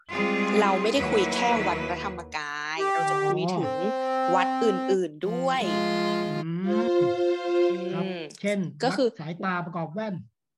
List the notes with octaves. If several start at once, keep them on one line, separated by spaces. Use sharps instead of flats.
G3 G#3 C4 F4 G#4
D#2 F#3 A#3 E4 B4
G4
C4
F3
F3 G#3 F4
F4 C5